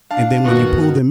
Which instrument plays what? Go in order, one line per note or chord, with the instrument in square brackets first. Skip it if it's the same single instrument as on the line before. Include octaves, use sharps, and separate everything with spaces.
[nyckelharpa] D4 [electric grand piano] F5 A5
[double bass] G2 D#3 [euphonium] B3 [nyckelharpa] F#4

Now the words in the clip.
And then when you pull them